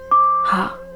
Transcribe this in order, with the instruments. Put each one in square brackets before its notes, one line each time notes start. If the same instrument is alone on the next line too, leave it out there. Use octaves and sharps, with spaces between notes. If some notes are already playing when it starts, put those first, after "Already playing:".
[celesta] D6